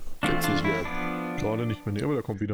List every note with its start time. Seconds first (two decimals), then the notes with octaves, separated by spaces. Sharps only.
0.23 E3 A3 C4 D4 F4
0.44 D4 F4
0.65 E4
0.85 F3 B3 D4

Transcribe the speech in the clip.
Gibt's nicht mehr. Gerade nicht mehr, nee, aber der kommt wieder.